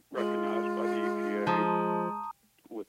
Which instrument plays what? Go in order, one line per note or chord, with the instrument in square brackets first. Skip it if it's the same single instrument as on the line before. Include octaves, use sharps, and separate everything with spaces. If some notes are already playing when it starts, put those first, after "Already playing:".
[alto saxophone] G#3 [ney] F4 [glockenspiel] C6
[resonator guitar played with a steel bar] F3 [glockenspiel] A5 A#5 D#6